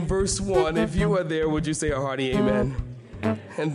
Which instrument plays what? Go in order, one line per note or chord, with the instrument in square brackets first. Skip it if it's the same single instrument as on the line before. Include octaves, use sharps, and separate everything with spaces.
[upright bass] C#3
B2
A2
B2
[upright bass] D3 [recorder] F#4
[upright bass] F#3
[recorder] A3
[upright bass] E3
[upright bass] E3 [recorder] G#3
[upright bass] F#3
E3
D3
B2
[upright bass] E3 [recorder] G#3
[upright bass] D3
C#3
B2
F#2
[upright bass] G#2 [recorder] A3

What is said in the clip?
verse 1. If you are there, would you say a hearty amen? amen? And